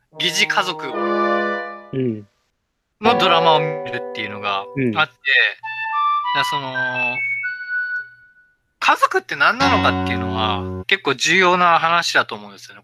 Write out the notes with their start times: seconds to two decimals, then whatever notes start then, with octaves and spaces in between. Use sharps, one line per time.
0.13 D#3
0.92 G#3 F4 B4 D5
3.05 B3 G4 C#5
5.63 A5
5.93 D6
6.24 B5
6.75 G6
6.95 E7
7.15 C#7
7.44 F#6
9.60 F#2 F#4